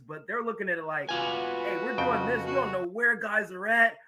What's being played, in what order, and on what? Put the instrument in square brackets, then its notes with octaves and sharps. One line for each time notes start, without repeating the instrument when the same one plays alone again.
[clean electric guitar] B3 F4 G#5 [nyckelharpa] F#4 B4
[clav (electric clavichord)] F2 C#3 G5
[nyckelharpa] F#4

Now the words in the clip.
But they're looking at it like, hey, we're doing this. You don't know where guys are at.